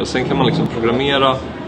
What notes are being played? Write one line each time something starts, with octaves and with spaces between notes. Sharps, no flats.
C#3 E3 G#3 F#4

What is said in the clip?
Och sen kan man liksom programmera